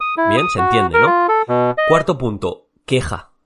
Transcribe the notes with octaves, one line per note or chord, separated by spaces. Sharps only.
D#6
E4
D#6
F#4
A#4
F4
A4
B2
D#5